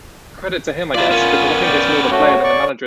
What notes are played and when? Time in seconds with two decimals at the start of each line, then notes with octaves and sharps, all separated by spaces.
0.95 E4 F4 D5
1.11 B3 C#4 A#4
1.62 D5 G5
2.11 A3 F#4 C#5
2.44 D5 C#6